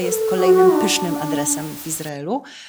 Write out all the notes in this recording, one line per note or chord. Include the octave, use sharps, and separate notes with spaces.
B4
A4
F#4
D4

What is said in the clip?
jest kolejnym pysznym adresem w Izraelu.